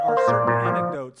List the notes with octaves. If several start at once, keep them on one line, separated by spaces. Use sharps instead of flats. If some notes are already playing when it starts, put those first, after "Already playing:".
Already playing: F5
A#3
C5
A#2 D5
A#2
F3